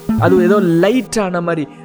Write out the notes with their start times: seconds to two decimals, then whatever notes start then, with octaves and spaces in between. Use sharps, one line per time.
0.09 A3
0.18 A2
0.27 C#4
0.36 A3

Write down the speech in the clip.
அது ஏதோ லைட்டான மாதிரி